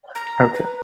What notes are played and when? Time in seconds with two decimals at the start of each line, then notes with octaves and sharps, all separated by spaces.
0.15 A#5
0.54 B4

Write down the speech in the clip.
Okay.